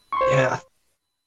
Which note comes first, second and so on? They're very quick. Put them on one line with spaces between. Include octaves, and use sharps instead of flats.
C#6 C6 C5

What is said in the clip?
yeah,